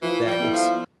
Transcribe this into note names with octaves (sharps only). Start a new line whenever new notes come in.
E3 F3
G3
B3 E4 A4
F3